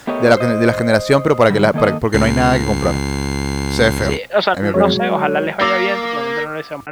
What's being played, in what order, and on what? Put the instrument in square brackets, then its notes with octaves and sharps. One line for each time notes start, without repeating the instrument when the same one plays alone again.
[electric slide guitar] A3 B3 G4 A#4 C#5 D#5
C5 D#5
D3 G3
D#3 A#3 A4 D#5
[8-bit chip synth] C#2 C7
[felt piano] F#3 G#3 C#5
[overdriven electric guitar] A#3 [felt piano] D6 E6 A6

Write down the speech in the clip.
de la, de la generación, pero para que la, para- porque no hay nada que comprar. Se ve feo. Sí, o sea, no sé, ojalá les vaya bien, tipo, obviamente no le deseo a